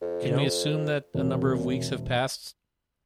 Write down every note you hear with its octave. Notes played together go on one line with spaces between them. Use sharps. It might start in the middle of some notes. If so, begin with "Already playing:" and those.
F2
E1 F#2 C3